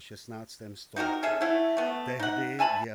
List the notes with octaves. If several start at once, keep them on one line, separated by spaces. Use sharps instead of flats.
D#4 F#4 G4 A#4
C#4 G#4 A4 E5
A3 E4 F#5
A3 B3
D#4 F#5
E5 G#5 A5 B5